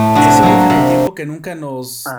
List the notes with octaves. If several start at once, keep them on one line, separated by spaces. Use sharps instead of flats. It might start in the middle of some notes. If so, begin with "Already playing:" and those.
Already playing: A2 A3
C3 D4 F#4
F#3 A#3
C3